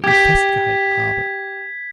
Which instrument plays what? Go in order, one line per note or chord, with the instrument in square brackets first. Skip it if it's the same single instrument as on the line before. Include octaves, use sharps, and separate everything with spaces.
[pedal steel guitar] G4 [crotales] G#6 B6